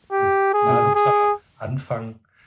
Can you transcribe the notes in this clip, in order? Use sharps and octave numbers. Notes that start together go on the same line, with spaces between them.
G4
G#4
G#4